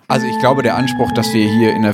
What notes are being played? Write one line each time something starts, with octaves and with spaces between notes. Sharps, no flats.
A3 A5
B2
B2 G#5
G#5
A3
B5
A3 A5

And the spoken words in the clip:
Also ich glaube, der Anspruch, dass wir hier in einer